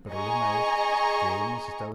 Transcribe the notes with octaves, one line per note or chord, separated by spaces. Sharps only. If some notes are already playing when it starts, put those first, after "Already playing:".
G#4 D#5 G#5 A#5 C#6